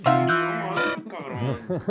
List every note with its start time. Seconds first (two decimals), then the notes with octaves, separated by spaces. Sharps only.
0.06 C3 D#4 F4 E5 F#5 E6
0.29 E3 E6 F#6 G6
0.77 B4 D5 D#5 F6